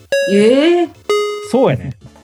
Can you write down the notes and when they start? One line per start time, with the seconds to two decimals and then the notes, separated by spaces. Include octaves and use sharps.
0.12 C#5
1.10 G#4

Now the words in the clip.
ええそうやね。